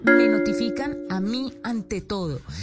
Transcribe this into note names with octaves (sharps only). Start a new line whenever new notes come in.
D4 F4 C#5 F6 G#6 C7